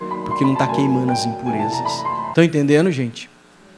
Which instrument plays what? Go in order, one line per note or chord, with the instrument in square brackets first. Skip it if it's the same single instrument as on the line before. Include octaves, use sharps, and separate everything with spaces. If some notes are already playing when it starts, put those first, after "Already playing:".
Already playing: [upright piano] D#3 F#3 A#3 C6
B5
C6
B5
A5
C#3 F#3 A#3 G#5
G#5
G5
C3 E3 A3 G#5
A5
A#5
B5
C6